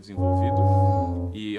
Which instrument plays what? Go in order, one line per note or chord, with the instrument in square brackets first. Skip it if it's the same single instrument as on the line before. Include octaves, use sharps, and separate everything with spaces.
[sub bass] F#2 [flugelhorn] C#4
[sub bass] G2
F2